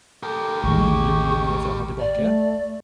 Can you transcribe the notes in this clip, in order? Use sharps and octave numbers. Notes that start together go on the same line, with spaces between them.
G4 A4 A#4
A1 D#2 G#3 C#6
D5
A3